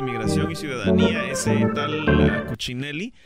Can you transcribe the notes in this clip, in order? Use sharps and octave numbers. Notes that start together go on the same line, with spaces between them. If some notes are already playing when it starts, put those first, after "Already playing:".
Already playing: G4
F#2 D#3 G3
F#2 F#3 A3
A#4
D5
C5
A2 G3 A4
A4
A4
A#4
D#2 D3 F#3 A3 C5
D5